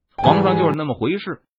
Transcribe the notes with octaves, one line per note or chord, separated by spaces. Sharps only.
G5
G#2 E3 G3 G#5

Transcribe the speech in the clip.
皇上就是那么回事，